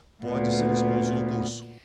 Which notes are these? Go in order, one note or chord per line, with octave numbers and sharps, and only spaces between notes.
D2 A#2 B3